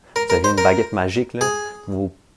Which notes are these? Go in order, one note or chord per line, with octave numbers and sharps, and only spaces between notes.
A#4
A#4
C5
A#4
G#4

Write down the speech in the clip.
Vous avez une baguette magique, là, vous,